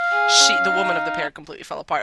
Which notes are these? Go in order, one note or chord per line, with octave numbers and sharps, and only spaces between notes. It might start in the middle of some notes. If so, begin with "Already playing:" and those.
Already playing: F5
G#4
C#4
D#4